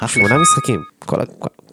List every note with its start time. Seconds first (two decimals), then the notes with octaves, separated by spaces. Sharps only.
0.16 C#7
0.26 G#6
0.35 D#6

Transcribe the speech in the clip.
שמונה. משחקים, כל, כל,